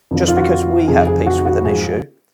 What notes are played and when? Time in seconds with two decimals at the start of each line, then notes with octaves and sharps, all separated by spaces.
0.11 F2 D3 F3
0.28 F4
0.36 F#4
0.88 F2 C#3 F3 G#4
1.07 G#4
1.26 F#4
1.46 F#4
1.65 G#2 F3 G#4